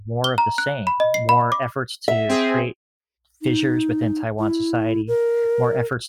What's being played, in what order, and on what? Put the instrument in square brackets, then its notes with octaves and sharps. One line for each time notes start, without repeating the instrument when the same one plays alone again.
[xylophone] G7
A#5
F#6
B5
D#5
C7
B5
D6
[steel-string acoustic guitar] E5
[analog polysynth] C4 G#4
[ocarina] D#4
E4
A#4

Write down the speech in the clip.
more of the same, more efforts to create fissures within Taiwan society, more efforts